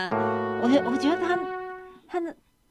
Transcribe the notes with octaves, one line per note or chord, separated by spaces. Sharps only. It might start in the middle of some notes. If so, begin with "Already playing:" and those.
A2 A#3 F#4